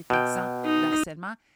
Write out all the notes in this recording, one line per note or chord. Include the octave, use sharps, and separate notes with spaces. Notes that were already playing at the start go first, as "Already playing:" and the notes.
B2 G5
D#4